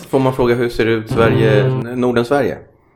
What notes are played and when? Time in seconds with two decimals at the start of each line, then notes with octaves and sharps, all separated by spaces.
1.11 C3
1.18 G2
1.25 C3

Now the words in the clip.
Får man fråga hur ser det ut Sverige, Norden-Sverige?